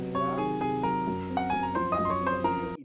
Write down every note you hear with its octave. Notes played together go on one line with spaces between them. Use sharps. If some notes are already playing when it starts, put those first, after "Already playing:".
Already playing: C3 F#3
C3 C#5 C#6
D#3 G#4 G#5
C3 G#4 G#5
F#3 A#4 A#5
F#2
C4
F#5
F#2 G#5
A#5
F3 C5 C6
D#5 D#6
F#2
C6
C#5 C#6
C4
C5 C6
F3 A#4 A#5